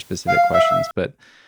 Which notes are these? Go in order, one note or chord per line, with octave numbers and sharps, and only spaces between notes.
F5
E5